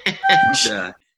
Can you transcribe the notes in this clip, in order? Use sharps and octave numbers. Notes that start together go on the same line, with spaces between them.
G5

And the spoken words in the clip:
and uh,